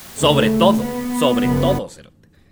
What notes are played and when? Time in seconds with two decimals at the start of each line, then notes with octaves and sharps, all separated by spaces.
0.18 D2 C#3 A3
0.80 B3
1.42 F#1 F#2 C#3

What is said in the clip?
Sobre todo, sobre todo, Cerote.